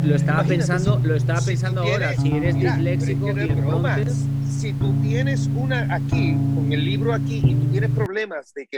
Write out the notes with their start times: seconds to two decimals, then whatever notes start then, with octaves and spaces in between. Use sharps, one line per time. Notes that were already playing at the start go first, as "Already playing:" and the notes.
Already playing: C#3 E3
0.87 B2 D3
2.18 C#3
2.32 D3
2.45 A2 C#3
3.49 A2 C#3
4.81 A2 C#3
6.12 A2 C#3
7.43 B2 D3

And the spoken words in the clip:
Lo estaba pensando, lo estaba pensando ahora. Si eres disléxico y el prompter. Si tú tienes una aquí, con el libro aquí, y tú tienes problemas de que